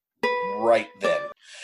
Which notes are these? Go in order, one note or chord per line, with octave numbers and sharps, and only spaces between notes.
B4
D5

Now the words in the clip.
right then.